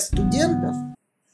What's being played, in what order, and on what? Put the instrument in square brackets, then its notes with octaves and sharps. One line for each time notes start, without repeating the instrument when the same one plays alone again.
[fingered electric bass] G#2 E3 F#3 [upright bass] D3 [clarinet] B3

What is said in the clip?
студентов,